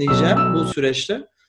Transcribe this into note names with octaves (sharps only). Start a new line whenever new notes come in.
B1 B2 F#3 E6
E6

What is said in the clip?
diyeceğim bu süreçte.